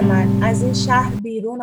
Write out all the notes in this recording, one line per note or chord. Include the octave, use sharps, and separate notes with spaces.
A2 C3 G3